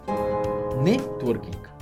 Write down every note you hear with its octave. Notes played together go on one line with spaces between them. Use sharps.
G#2 B2 E3 G#3 C5 G#5